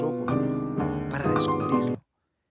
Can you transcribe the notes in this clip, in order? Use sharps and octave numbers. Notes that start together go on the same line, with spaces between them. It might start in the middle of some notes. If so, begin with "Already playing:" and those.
Already playing: B2 B3 F4
C2 C3 D#3 G#3 D4 D6
D#2 D3 G#3
G#2 D#3 G#3 B3 F4 D#6
D6
C6
D#6
B2 G#3 D4 C6